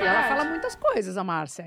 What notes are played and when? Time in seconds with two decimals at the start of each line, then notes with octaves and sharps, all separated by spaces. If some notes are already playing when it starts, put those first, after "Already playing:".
0.01 G4 A#4 F#5 G5 A5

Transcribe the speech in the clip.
é ela fala muitas coisas, a Márcia.